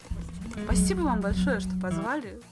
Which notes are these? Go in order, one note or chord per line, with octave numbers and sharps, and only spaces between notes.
E3
A#3
G#3
F#3
F#3
E3